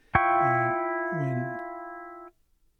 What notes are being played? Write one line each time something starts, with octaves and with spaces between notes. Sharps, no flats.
E4 F4 G5 C#6